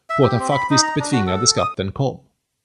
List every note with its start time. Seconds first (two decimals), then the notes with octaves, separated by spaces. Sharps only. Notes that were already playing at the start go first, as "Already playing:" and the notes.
0.10 E5
0.23 G4
0.39 C4
0.51 B5
0.70 D#4
0.83 A#5
0.99 D4
1.13 F#4
1.27 A4
1.58 D#6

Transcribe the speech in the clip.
på att den faktiskt betvingade skatten kom.